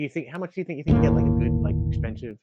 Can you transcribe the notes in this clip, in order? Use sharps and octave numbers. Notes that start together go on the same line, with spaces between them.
G1 D#2 A2 A#3